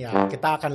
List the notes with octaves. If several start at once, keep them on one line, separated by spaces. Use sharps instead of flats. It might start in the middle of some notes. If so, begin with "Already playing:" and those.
G2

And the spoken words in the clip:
ya. Kita akan